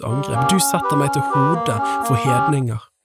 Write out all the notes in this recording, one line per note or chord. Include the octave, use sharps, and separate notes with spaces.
G3
A#3 C#4 G4
C#4
G4 B4
C#4
G4 B4
A#3
C#4 G4
A#3
C#4 G4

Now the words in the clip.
angrep, du setter meg til hodet for hedninger.